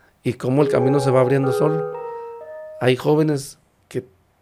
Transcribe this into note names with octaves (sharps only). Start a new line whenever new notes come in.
G#4
B4 C#5 G5 G#5
G#4 B4 G5 D#6 F6
A#4 A#5
D#5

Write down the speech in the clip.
y cómo el camino se va abriendo solo. Hay jóvenes que,